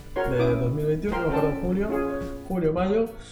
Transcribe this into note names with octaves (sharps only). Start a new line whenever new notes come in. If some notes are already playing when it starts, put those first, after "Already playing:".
F#4 A#4 C#5 C6
C#4 E4 D6 D#6
F4 A#4 C5 G5 C6
C#4 A4 G5 A5
C#4 F4 G#4
C#5